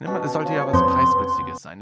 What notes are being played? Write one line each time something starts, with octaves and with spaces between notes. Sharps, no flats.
B2 C#4 A5
F3 G3 C#5
F2 B3 C5 C6